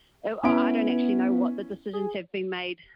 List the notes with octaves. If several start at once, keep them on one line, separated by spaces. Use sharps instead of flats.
B3 C#4 E4 D7
G#4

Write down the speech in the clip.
I don't actually know what the decisions have been made